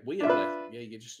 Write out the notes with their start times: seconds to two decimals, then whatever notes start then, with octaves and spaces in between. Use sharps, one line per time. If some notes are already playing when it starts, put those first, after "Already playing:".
0.20 D4
0.23 E5
0.26 F4
0.29 B4